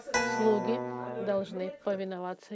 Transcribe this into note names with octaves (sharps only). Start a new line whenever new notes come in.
B2 A#3 B4 G#5 A5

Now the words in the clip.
слуги должны повиноваться